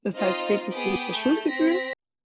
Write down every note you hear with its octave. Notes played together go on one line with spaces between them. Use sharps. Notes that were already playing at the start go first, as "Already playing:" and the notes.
C4 D#4 F4 C5 D#5 F6
B3 G#4 G5 B5 D6 D#6
A3 G6
C4 A#6 B6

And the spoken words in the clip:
Das heißt täglich grüßt das Schuldgefühl.